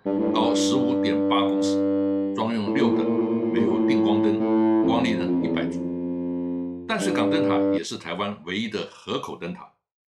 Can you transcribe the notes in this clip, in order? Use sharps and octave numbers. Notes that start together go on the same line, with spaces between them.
G2
A2
G2
A2
A#2
A2
A#2
A2
A#2
A2
A#2
A2
A2
F2
F2
E2
F2
G2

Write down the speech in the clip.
高十五点八公尺，装用六等没有定光灯，光力呢一百烛。淡水港灯塔也是台湾唯一的河口灯塔，